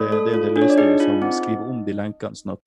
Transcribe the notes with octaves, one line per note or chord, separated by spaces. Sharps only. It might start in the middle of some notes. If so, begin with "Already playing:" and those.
Already playing: A3 D5
A4
F4
D4
C#5
D5
D#4 G#4 D#5
F4
C4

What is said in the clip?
det, det er jo det løsninger som skriver om de lenkene, sånn at